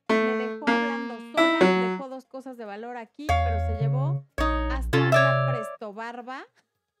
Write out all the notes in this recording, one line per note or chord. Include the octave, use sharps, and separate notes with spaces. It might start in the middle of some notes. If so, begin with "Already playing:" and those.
A3
A#3
E4
F#3
E2 C#5 F5
C#3
A#1 D#4 C#5
C3 C#4 F4 A4
C#5 D5 E5